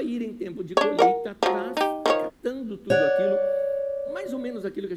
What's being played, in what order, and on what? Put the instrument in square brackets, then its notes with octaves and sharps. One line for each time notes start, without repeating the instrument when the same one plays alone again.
[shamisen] D4 C#5
A#4 C#5 F#5
F3 F#3
D#4 G4
D#3 F3 C#5
[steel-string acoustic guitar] C#5 D5 F#5